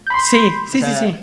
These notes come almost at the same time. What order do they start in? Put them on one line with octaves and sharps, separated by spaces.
G6 B5 C6